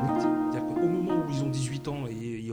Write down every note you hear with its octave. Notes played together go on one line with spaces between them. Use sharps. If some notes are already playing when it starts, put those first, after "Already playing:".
Already playing: A#3 C4
D#4
F4
D#4
F4
D#4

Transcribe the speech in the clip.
le quartier. C'est-à-dire qu'au moment où ils ont 18 ans et ils